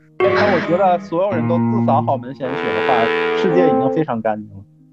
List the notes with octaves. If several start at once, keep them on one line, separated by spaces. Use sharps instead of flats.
G2 E3 G#3 F#4 D5
A#2
E2 A4
C4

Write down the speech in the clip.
但我觉得所有人都自扫好门前雪的话，世界已经非常干净了。